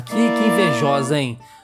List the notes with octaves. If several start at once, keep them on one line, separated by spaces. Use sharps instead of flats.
A#3 E4 D5